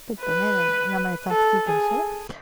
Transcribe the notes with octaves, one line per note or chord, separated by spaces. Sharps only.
B4
A4
G#4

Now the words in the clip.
ペットね名前がちゃんとついてるんでしょうね。